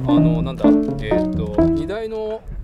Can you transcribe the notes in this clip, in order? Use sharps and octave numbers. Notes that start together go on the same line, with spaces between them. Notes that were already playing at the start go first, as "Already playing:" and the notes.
Already playing: C3
D4
E3 D#4
C2
A3 D4
C#3
F#3 D#4
E2
E2 E4